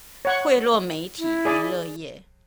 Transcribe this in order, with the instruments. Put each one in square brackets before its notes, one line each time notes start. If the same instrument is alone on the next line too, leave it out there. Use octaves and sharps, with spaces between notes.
[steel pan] C#5 F#5 C#6
[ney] E4
[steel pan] G#4 D5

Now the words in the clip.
贿赂媒体娱乐业。